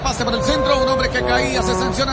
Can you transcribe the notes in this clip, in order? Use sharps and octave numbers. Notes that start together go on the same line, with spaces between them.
C5
B2
F#3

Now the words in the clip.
pase por el centro. Un hombre que caía, se sanciona